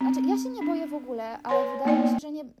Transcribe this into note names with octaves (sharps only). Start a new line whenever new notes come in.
C4
D4
B4 C#5 G#5 C6
A#3 B3 D#4 D5 G5 G#5